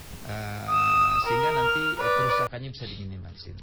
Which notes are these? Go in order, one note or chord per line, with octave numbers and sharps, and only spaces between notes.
D#6 E6
A#4
F6
B4 D5